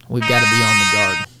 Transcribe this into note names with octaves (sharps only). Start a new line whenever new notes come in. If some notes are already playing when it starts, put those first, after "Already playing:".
D#4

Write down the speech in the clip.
We've got to be on the guard,